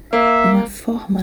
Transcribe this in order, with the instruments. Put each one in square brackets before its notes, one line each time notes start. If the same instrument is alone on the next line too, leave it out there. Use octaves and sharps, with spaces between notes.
[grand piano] A#3 [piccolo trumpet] E5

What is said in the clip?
uma forma